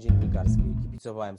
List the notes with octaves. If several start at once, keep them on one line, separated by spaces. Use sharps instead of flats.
G2
E2
G2
A2
C3